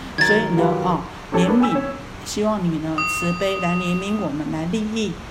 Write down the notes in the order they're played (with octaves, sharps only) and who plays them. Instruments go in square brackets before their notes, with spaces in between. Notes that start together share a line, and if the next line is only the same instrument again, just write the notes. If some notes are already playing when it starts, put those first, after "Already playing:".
[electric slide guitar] D#3 F#3 A#4 [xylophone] G#6 A6
[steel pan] F4 G4 B4
[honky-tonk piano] C#4 G4 A4 C#5
A#3 B3 D4 A4
G5 G#5 E6 B6
C#5
[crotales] D#6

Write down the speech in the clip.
所以呢啊怜悯，希望你呢慈悲来怜悯我们，来利益